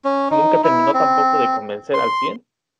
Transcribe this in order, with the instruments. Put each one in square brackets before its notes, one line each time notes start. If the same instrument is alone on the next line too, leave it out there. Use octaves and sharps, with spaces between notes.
[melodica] C#4
D#4
E4
C4
C6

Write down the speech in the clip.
nunca terminó tampoco de convencer al 100.